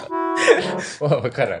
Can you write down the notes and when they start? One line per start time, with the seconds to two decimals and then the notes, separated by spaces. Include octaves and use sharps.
0.10 E4 F#4
0.57 D3 F3 F#3 G#3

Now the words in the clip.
わわからん。